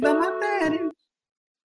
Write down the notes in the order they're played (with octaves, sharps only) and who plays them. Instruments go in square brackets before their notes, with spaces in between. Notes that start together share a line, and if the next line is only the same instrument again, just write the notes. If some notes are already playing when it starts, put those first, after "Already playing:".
[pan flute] F#4 [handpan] A4 [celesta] E5 F#6